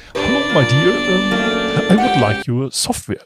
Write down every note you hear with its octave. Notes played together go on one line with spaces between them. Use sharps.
C3 D4 B4 D5
F2 A#2
G1
F#1 A3 A#3
C#2 G4 F#5 G5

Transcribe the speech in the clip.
Hallo, my dear, um, I would like your software.